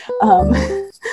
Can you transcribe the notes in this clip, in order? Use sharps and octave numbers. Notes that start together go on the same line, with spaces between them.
B4
C5
D2 D3 G3 D5
C5
G4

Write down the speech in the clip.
um